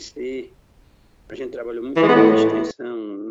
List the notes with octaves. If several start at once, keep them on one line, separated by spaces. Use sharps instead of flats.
E3
G#3
B3
A2